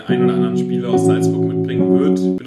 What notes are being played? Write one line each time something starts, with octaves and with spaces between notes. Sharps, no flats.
C#3 F#3 B3 F#4
A2 E3 C#4 F#4
F#3 C#4 F#4